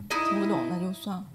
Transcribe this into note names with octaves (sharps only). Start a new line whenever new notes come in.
D#4 E4 D#5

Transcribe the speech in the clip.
听不懂，那就算了。